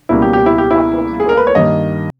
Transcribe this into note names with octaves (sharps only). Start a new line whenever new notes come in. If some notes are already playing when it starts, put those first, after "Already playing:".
C#2 B2 G3 A#3 E4
G4
G4
E4
G4
E4
G#4
A#4
B4
C#5
G2 D#3 A#3 D#5